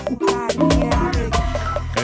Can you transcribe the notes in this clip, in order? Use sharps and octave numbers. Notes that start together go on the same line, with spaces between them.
E4 G4 B5
E3 C#4 D#4 E4 D#5 B5
F4
F5 D6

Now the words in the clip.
putaria alegria.